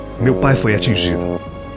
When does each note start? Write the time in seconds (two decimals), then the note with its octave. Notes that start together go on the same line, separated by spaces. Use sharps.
0.19 F#2
0.66 F2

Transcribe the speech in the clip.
Meu pai foi atingido.